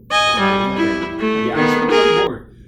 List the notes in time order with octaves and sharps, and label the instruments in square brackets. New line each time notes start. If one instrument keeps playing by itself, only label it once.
[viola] D#5 G#5
G3
E4
A3
D#3 B3
G#4 A#4